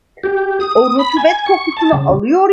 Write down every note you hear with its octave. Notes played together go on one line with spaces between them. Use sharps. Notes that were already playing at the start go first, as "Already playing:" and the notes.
G4
D#6
B5
G#5
C#6
A5
C#3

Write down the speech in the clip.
O rutubet kokusunu alıyor